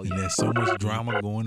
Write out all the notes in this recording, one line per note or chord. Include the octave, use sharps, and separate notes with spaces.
E5
D#3 F3 A3 C4 D#4 G4
F4 F#4 C#5 E5 F#5
G2
G#4 B4 C5 F5 F#5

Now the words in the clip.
and yeah. there's so much drama going